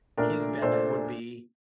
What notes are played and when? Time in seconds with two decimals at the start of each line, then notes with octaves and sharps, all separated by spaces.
0.17 A#2 A3 D4 A#4
0.62 A#2 A3 D4 A4 C5